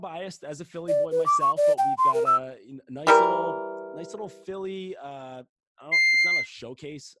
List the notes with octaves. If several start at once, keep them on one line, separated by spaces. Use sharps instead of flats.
D5
B4
D6
C#6
D5
G5
C6
A#4
E6
E3 G3 A#4
C7